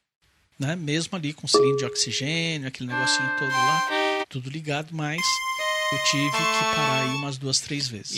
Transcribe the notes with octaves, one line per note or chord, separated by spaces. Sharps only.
G#4
D4 C5
G5 C6
D#4 G4
C6
D#5
A3 A5 C#6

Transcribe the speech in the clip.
Né? Mesmo ali com cilindro de oxigênio, aquele negocinho todo lá, tudo ligado, mas eu tive que parar aí umas duas, três vezes.